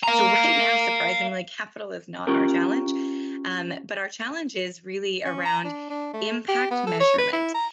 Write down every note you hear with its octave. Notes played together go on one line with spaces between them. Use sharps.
F5 A#5
C#4 F4 G4 A#4
C#4
A#5
D4
D4
A3
G4
B3
A4
C#5
B4
E4
A#5